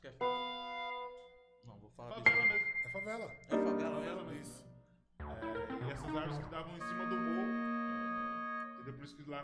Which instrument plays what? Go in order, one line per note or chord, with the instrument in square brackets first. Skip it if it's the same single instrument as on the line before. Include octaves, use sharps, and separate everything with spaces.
[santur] B3 [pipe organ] F5
[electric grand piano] C7
[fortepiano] G3 A#3 D4 D#4
[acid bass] D2
E4
A#4
C4
B2
G1
D#4
D3
D1
[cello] A#3 [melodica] C#5 D#5